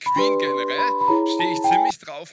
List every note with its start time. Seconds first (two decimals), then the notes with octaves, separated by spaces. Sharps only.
0.06 B5
0.16 D4 G4 B4 D5 C6
0.47 C6
0.78 B5
1.01 B5
1.08 E4 G#4 C#5 A#5
1.39 A5
1.64 G5
1.69 G#5